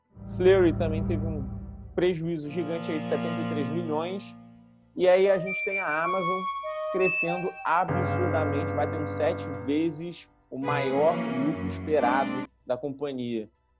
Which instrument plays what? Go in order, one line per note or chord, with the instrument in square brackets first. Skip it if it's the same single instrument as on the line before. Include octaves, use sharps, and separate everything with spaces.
[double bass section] A1 D2 G#2 G3
[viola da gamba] A#2 F3
[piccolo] D#5
D7
C#6
D#5
E7
G5
[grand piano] G1 C#3
[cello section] C3 G#4 B4
E3 F#3 A#3 C#4
F#2
G#3 C4 D4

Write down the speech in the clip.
Fleury também teve um prejuízo gigante aí de 73 milhões. E aí a gente tem a Amazon crescendo absurdamente, batendo sete vezes o maior lucro esperado da companhia.